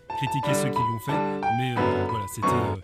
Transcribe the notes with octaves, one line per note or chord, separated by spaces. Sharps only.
A5
A5
D3 G3 D4 B5
B5
D3 G3 D4 A5
G5
F#2 D3 F#3 B3 B5
B5
F#2 D3 F#3 B3 C#6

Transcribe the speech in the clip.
critiquer ceux qui l'ont fait. Mais euh, voilà, c'était